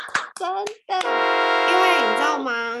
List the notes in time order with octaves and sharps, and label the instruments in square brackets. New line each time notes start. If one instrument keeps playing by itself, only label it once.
[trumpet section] E4 F#4 G#4 A#4 C5 F5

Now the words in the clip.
真的，因为你知道吗？